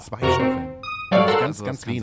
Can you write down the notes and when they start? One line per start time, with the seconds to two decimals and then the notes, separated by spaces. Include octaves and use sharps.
0.22 F2 C3 F#4 A#4 A#5 C#6
0.39 C4
0.83 D#6
1.11 F#3 G3 A4 C#5 D5 F5
1.28 A4 A#4 F#5 C6 E6